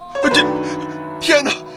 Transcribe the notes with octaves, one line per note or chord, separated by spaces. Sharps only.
C#5
C5
F#2 D#3 F#3 A3 D4 B4